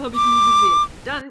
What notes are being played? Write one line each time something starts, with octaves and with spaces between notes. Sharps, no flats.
D6